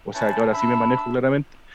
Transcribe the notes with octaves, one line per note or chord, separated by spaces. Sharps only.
C#4 E4 B4 G5 A5
D4 E5 B5